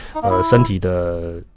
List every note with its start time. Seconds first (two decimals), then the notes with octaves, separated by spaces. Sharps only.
0.15 D#4
0.23 A#3
0.30 E4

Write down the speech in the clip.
呃身体的